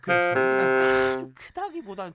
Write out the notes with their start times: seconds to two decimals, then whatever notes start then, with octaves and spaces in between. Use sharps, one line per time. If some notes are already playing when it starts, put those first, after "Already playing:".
0.09 F3
0.35 C3